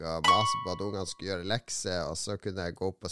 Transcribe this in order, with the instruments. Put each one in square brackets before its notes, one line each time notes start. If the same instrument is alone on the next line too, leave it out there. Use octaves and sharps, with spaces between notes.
[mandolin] B5 C#6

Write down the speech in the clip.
og mase på at ungene skulle gjøre lekser, og så kunne jeg gå opp og